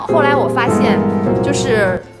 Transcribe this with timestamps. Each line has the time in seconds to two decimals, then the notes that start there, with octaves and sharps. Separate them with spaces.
0.09 A#2 G3 C4 G#4
0.68 G2 E3 G#3 B3 A4
0.87 A#4
1.26 C2 A#2 F#3 A#3 C5